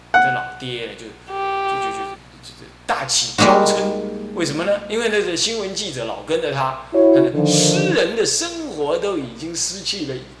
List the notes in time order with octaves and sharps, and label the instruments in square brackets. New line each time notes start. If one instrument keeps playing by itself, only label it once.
[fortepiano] F#5
[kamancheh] G4
[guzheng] G3 G#3 A#3 D#4 F#4
[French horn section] E4 F#4 C#5
D3 D#3 F3